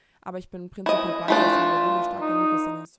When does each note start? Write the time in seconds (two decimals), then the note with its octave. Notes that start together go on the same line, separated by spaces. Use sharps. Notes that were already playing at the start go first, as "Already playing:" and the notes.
0.86 E4 D#5
1.28 E3 A3 D4 F4
2.21 D#4